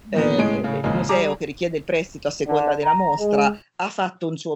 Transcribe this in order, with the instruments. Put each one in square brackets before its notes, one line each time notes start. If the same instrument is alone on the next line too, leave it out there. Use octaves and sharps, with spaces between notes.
[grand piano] A#2 D#3 B3
A2 G#3 D7
A2 C#3
G#1 A#2 C#3 G#3
G3 G#4 A#5 D6
[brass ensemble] D3
A#5
G#3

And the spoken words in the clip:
Mm-hmm. Eh, il museo che richiede il prestito a seconda della mostra ha fatto un suo